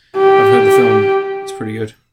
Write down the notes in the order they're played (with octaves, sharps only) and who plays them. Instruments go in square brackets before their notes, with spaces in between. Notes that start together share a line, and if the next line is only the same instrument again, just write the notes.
[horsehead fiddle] G4